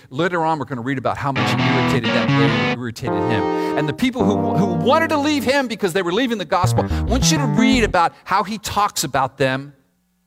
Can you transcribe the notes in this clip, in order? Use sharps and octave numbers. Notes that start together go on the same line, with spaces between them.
G#2 B2
B2 E3
A#3 C#4
C#3
D2 B3
F3 D#4 G4 A4
G2 A#3
A#2
G2
D#2
B1
E3
D3
A3
F1